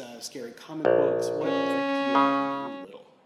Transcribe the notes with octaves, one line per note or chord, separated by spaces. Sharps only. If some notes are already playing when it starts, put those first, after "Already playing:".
A#1
C#4
C#3